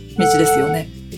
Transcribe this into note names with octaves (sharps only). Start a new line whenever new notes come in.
A4 F#5